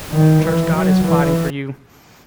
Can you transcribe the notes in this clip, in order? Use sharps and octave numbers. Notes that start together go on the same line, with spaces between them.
D#3
E3
F#3
E3